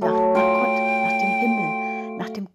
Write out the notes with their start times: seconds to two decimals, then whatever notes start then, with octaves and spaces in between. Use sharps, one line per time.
0.01 F#3 A3
0.35 F4 G5